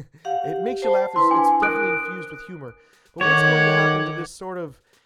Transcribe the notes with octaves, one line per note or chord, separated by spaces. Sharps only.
G4 F5 F#5
C5 A5
E4 B4 C6
D4 G#5
A#4 D#6 F#6 D7
D#3 C#5 F#5 D6